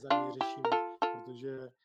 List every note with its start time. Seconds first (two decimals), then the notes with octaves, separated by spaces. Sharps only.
0.10 D4 F4
0.41 E4 G4
0.65 A#4
0.72 F4 A4
1.02 F4 A4